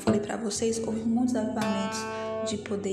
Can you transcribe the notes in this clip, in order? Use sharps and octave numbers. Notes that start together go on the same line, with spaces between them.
A2
A3